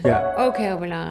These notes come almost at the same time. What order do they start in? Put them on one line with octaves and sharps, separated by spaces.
C#5 E5 F#5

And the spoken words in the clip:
Ja. Ook heel belangrijk.